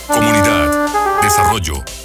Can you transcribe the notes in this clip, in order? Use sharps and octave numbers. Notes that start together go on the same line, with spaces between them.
D4
G#4
G4
G#4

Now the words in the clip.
Comunidad, desarrollo,